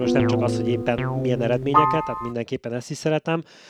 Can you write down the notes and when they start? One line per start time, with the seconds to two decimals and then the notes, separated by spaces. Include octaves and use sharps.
0.02 B3 F4
0.20 A2
0.98 C3
1.74 A5 C6 D#6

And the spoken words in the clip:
most nem csak az, hogy éppen milyen eredményeket, tehát mindenképpen ezt is szeretem,